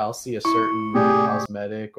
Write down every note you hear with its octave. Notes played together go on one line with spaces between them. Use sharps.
E4 C#6
A2 C3 G3 G4 G#4